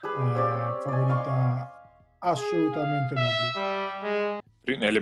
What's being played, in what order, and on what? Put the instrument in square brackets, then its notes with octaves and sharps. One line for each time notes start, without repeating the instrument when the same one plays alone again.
[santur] G3 G#4 B4
C4 C#4 G4 D5
D5 D#5 G#5
F5 C6 C#6
[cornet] G#4
F5
E5
G3
G#3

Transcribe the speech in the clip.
eh, favorita assolutamente d'obbligo nelle